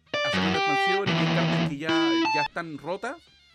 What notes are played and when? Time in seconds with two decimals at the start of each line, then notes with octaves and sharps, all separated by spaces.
0.14 D5
0.34 F#2
0.54 G4
1.07 D#2 E3
1.89 E4
2.25 A5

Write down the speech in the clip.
a sacando expansión y hay cartas que ya, ya están rotas